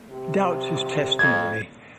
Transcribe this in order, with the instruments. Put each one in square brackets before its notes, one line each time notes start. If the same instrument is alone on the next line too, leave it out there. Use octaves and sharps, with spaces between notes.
[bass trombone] C3
[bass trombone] F2 [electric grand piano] G#6